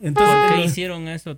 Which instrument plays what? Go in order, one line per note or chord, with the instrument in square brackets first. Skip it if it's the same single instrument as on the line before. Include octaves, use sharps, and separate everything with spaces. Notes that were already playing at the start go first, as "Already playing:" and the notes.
[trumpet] G#4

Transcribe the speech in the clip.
Entonces, ¿Por qué los- hicieron eso?